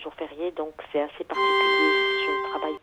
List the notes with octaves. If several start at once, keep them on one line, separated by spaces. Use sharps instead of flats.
G4 C6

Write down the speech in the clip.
jours fériés, donc c'est assez particulier. Je ne travaille